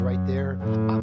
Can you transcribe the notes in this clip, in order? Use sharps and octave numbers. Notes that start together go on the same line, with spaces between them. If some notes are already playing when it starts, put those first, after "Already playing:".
Already playing: F#2
A2